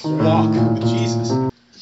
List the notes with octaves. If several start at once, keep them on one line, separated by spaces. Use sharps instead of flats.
D#3
A2
A2
A#2
A2
A#2
C3